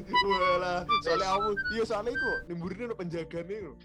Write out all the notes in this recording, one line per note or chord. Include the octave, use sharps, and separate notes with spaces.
B5
B5
C#6
D6
E6
D6
E6
G6
F#6
G6